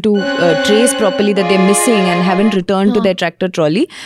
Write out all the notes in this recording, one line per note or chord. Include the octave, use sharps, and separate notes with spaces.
C4 C#4 F#6
F4 G#4 D5 D#5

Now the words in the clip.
to uh, trace properly that they're missing and haven't returned to their tractor trolley,